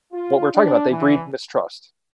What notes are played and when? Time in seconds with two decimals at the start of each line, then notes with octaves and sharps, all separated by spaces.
0.13 F4
0.55 D4
0.90 E3